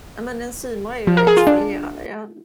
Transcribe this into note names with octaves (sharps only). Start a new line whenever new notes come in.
F3
A#4
G#4
F4
D4